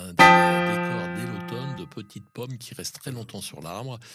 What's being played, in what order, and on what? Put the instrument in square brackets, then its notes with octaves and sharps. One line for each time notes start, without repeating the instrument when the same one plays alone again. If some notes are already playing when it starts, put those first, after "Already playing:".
[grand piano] F3 G5 A5 D#6 B6